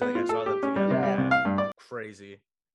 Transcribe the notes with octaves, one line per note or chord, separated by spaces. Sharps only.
B3
F4
A4
G4
C#4
G3
C3
G3
C2
F5
G2
D5